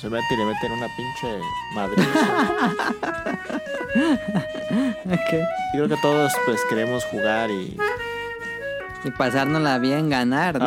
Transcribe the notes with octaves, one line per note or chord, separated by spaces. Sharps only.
A#5
B5
G#5
A#5
B5
A#5
B4
G#4
E4
F#4
D#5
C#5
B4
C#5
D#5
E5
F#5
A#5
F#5
B4
B4
D#5
C#5
B4
G#4
B4
A#4
A#4
C#5
F#4
F#4
F#4
E4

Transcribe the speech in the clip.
se mete y le meten una pinche madriza. Ok. Yo creo que todos pues queremos jugar y Y pasárnosla bien, ganar, ¿no?